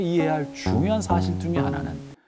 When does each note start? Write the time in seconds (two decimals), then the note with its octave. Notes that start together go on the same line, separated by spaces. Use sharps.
0.20 C#4
0.66 F#2
1.10 F#2
1.56 C#3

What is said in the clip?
이해해야 할 중요한 사실 중에 하나는